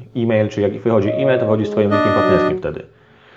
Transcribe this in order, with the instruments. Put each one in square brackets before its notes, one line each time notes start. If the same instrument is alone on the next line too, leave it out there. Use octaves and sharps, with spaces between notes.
[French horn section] A#2 C#5 D#5
G#3 G#4
[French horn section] A#3 [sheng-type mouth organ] D4 D#5
[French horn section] F#3 F#4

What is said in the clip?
e-mail czyli jak wychodzi e-mail, to wychodzi z Twoim linkiem partnerskim wtedy.